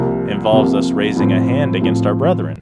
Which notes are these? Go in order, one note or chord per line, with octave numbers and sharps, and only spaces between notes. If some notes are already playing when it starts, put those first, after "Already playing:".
Already playing: C2 C3 F3 A#3
C2 C3 F3 A#3
A2 F3 C4
A2 F3 C4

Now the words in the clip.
involves us raising a hand against our brethren.